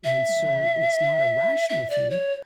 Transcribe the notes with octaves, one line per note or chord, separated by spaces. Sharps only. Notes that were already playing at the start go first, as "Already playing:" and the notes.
E5
E5
D5
C#5